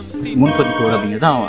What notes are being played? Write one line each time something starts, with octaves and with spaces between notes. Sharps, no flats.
D4
A#3 D#4 B4 C#6 G6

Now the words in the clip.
ஊன்பதி சோறு அப்படிங்கிறது